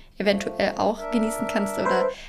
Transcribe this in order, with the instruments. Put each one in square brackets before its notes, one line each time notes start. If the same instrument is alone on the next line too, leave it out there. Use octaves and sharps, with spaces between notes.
[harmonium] F3 A3
D4 A#4 E5
[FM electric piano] B4 C5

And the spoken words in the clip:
eventuell auch genießen kannst oder